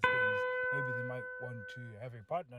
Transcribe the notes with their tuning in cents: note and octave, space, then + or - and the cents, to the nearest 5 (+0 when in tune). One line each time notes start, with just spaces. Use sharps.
B4 +35